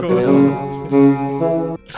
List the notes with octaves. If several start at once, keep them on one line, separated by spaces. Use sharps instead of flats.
F#3
C#3
C#3
E3